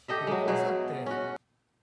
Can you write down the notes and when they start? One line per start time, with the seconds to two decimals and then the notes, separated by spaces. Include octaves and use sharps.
0.08 G4 A4 D#5 E5
0.27 F#3 G#3
0.48 B2 F#3 G#4
1.06 C#4 F#4